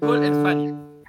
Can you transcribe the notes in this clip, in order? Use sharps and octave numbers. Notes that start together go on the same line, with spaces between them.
D3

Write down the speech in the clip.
gol es válido.